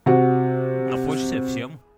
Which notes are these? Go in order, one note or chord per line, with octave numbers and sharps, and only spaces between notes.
C3 F#4